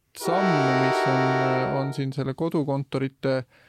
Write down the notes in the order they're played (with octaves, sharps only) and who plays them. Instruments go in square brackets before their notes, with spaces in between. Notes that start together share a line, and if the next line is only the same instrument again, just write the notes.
[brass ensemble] D#4 E4 F#4 G4 A4 A#4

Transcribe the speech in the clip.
sammu, mis on, äh, on siin selle kodukontorite